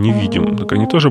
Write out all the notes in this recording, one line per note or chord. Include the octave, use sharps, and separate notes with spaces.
G#3
A#3
G#3
C4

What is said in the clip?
не видим. Так они тоже